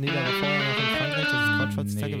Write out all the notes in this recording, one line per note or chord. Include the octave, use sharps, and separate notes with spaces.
E3
G3
G3
G#3
A3
D#4
D4
C#4
D4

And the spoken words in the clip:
Nee, der war vorher noch in Frankreich. Das ist Quatsch, was ich Nee, sage.